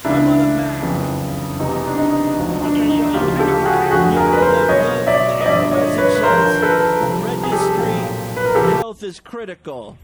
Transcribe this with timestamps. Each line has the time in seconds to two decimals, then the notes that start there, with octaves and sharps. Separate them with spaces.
0.05 C#2 C#3 E3 D4 E4
0.82 F#1 F2 C#3 E3
1.59 E2 C3 E3 D#4
1.87 D4
1.97 D#4
2.36 E1 D2 D3 F3
2.63 D4
2.88 D#4
3.14 D2 C#3 F3 F4 G4
3.39 G4 A4
3.66 F#4 G#4
3.91 F1 F2 D3 F3 F#4 G#4
4.16 G#4 A#4
4.32 B4
4.42 A#4 C5
4.69 B1 B2 C#5 D#5
5.07 D5 E5
5.40 D#5
5.46 G#1 G2 D3 F3 D5 E5
5.71 C#5 D#5
5.98 B4 C#5
6.15 B4
6.23 D#2 D3 F3 A#4 C5
6.62 A4 B4
7.01 C2 C3 F3
7.43 G#4
7.52 G4 A4
7.77 B1 A#2 F3
8.37 B4
8.45 A#4
8.55 E2 C#3 F3 G4 A4